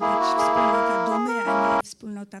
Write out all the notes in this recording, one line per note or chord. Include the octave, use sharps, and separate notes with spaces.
A#3 E4 G#4
F#4
G#4
G#4
A#4
G#4
A#4
A#3 C#4 E4